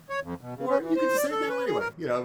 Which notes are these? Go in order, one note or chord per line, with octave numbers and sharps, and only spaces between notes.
C#5
F2
B2
C#3
C#4
E3
C5
D5
A4
B4
G#4
A#4